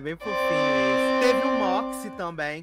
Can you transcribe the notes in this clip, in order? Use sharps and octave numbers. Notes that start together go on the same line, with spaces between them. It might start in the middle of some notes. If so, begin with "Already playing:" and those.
C4 D5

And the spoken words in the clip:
bem fofinho esse. Teve o Moxie também,